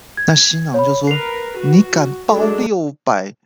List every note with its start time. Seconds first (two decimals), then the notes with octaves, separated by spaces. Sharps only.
0.17 G#6
0.74 C#5 B5
1.07 A#4 B4 C7 F7
1.59 F#4
2.30 F#3 G#3 D4 A4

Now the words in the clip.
那新郎就说：“你敢包六百？